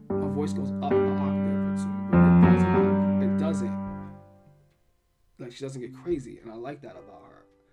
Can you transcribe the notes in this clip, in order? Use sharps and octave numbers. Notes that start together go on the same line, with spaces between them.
G2 G3
G2 G3
F2 F3
F#2 F#3
G2 G3